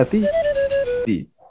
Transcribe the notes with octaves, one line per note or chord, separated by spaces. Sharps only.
D5
E5
D5
C#5
C#5
B4